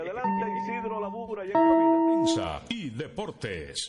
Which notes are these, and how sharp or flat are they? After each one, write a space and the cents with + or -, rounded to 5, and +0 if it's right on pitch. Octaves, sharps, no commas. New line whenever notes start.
G3 +0 A#5 -45
E4 -5 E5 +0 A#5 +0